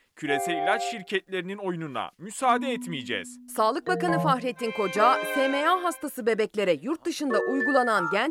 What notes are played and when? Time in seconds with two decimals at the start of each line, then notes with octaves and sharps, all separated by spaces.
0.28 G4 C5 F5 G5
2.46 B3
3.86 F3 A#4
4.08 D#3 E3 C#5 F5 G#5 C6
4.57 C5 G5
4.95 D4 G#4 D#5
7.30 F#4 A#4 D5 C#6 A6
7.60 A6
7.96 A5 A#5 D6 E6 F6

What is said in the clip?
Küresel ilaç şirketlerinin oyununa müsaade etmeyeceğiz. Sağlık Bakanı Fahrettin Koca, SMA hastası bebeklere yurt dışında uygulanan gen